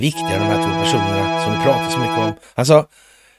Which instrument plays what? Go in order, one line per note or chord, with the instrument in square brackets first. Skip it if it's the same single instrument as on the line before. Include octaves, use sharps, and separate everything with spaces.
[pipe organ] E3 E4 G#5